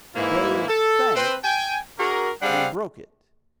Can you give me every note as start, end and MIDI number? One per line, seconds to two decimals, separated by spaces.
0.16 0.65 44
0.16 0.65 52
0.16 0.65 56
0.16 0.65 58
0.16 0.65 64
0.68 1.14 69
1.16 1.34 60
1.16 1.34 71
1.16 1.34 72
1.44 1.77 79
1.44 1.77 80
1.99 2.30 62
1.99 2.30 66
1.99 2.30 68
1.99 2.30 70
2.42 2.66 55
2.42 2.66 60
2.42 2.66 62
2.42 2.66 68
2.42 2.66 77
2.42 2.66 78